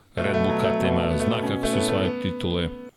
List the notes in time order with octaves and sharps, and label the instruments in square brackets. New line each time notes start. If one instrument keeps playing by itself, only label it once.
[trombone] B2 [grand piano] A3
[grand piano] B3
A3
F#3
A3
[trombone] B2
[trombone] B2 [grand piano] B3
[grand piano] A3
B3
C#4
A3
[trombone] A2 [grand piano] B3
[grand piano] A3
B3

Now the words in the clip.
Red Bull KTM zna kako se osvajaju titule,